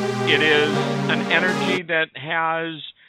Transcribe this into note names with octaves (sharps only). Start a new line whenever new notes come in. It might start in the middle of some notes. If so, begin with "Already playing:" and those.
Already playing: B2 G#3 G4
C#3 G3 A#3
G#4